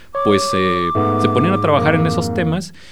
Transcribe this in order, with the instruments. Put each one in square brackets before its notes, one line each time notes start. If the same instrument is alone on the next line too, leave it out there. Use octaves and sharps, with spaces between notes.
[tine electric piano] C#5 [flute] D6
[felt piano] G#2 [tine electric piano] A3 B3
[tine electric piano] F2 A#3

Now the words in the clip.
pues se ponían a trabajar en esos temas